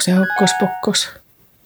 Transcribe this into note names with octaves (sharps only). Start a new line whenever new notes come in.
F#6
G#6
G#5
F#5
A#5